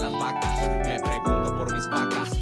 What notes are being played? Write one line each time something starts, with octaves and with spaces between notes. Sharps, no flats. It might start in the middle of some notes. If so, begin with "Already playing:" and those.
Already playing: A3 D4 A4
G5 B5
G5
F#5 A5
G3 C#4 G4 E5 G5
D5 F#5
A5 C#6
F#3 B3 E4 A4 C#6 E6
E6 G6
G3 B3 D4 D6 F#6